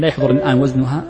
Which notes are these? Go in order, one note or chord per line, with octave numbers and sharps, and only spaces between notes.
D5
F#4
D5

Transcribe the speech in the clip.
لا يحضر الآن وزنها